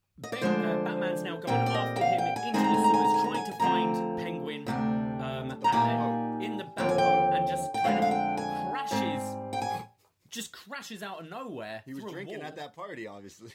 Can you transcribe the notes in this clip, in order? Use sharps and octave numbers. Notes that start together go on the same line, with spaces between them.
D#5
D5
D3 F3 G#3 D4 C5
A#2 G3 C4 G5
D5
D#5
G5
F5
G5
G#5
D2 D3 G#3 C4 D#4 G#5
A#5
G#5
A#5
G#5
A#5
G#5
A#5
G#5
G#5
D2 D3 F3 C4 A#5
D2 C3 G3 D4
A#5
A#2 G3 A#3 D#4 G#5
D#2 D3 F3 C4 G5
G#5
G5
G5
F2 D3 G#3 D4 F5
F5
G5
G#5
G#2 G3 C4
G5
G#5